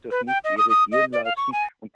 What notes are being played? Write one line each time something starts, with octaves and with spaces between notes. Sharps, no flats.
B4
G5
D#5
D#6
D#6
D#5
D5
F5
C#6
G#5